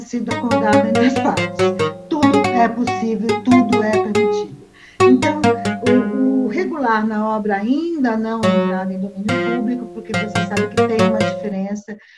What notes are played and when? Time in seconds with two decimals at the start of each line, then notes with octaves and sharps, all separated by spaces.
0.31 D#4
0.51 C#4
0.73 C#4
0.95 A#3
1.16 B3
1.37 F3
1.59 F#3
1.79 D#3
2.23 C#4
2.34 G#4
2.44 F#4
2.87 F#4
3.29 G#4
3.51 F4
3.73 G#4
3.93 F#4
4.15 G#4
5.00 F#4
5.22 D#4
5.44 A#3
5.65 G#3
5.86 G#3
8.43 F#3
9.29 F3
10.14 F3
10.35 F3
10.57 G#3
10.77 A#3
10.99 F#3
11.20 F3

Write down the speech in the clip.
sido acordado entre as partes. Tudo é possível e tudo é permitido. Então, o, o, regular na obra ainda não entrar em domínio público, porque você sabe que tem uma diferença.